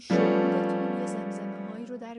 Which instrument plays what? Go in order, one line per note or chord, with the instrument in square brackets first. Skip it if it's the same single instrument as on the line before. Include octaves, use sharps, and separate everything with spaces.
[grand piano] F3 G3 A3 B3 C#4